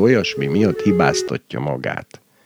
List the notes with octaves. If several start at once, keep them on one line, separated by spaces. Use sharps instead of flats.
A4
G#4
F#4
A4
G#4
F#4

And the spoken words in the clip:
olyasmi miatt hibáztatja magát,